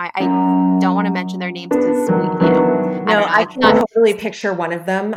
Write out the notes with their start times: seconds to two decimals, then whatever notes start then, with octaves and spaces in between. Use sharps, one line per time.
0.20 F#2
1.71 B3 D4
2.07 D#3 F#3
2.40 D#3 F#3 B3 D4 E4 F#4
3.63 G#1 D2 B3 C4 A4 A#5